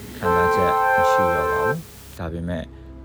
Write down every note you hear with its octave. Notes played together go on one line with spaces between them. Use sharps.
A4 C5 G5